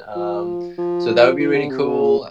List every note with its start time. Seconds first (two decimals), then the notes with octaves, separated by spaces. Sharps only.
0.16 F3
0.78 F3
1.39 E3
1.55 D3
1.70 C3
1.84 B2
2.01 A#2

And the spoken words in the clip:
Um, so that would be really cool.